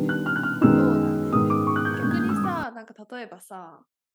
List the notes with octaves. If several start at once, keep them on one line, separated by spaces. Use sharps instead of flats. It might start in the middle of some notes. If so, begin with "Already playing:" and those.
Already playing: D#3 G3 B3 D4
F#6
F6
F#6
F6
F#2 D#3 G#3 B3 D#4 E6
G#2 D#3 G#3 B3 D#6
D6
C#6
F#6
G6
G#6
G2 D#3 G#3 C#4 G6
G#6
G6
E6
D#6
D6